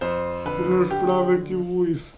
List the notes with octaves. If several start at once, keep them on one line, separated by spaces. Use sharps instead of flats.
F2 C5
D3 B4
D3 G4
D3